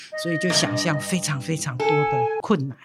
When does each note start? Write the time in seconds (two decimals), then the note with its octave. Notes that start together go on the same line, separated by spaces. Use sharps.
0.12 D#5
0.50 E2 G2
1.80 A4 G#5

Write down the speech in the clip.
所以就想象非常非常多的困难。